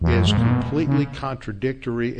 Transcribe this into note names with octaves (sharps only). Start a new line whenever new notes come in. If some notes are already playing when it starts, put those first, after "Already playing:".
E2
F#2
G#2
A#2
B2
C#3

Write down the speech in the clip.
is completely contradictory